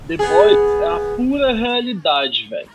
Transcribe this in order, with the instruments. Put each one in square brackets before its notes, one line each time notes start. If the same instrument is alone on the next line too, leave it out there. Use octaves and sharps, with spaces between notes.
[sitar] B3 G#4